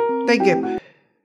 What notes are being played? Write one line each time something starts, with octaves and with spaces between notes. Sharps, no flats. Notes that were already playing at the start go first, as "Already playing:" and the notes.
Already playing: A#4
C4
C4
E4 G4
A3
F#4